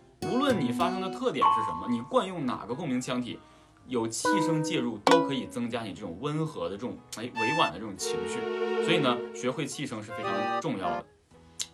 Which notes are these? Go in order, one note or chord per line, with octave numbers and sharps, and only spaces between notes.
F#4
B2
F#4
A5 A#5 C6 C#6
D#4 B4
C#4 B4
A5
A3 F#4 A#4
C5 F5
A#2 G4 D5 D#6
F3 G3 A#3 F4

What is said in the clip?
无论你发声的特点是什么，你惯用哪个共鸣腔体，有气声介入都可以增加你这种温和的这种哎委婉的这种情绪。所以呢，学会气声是非常重要的。